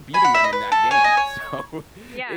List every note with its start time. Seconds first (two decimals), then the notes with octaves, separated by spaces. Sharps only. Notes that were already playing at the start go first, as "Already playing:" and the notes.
0.14 G#5 B5
0.24 F#5
0.34 E5
0.44 D#5
0.53 B4
0.72 A4
0.91 C#5 G#5
1.04 D#5
1.17 C#5